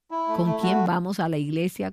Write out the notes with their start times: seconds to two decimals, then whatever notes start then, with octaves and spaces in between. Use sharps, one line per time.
0.11 E4
0.28 A3
0.45 A3
0.63 F#4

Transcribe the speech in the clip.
¿Con quién vamos a la iglesia?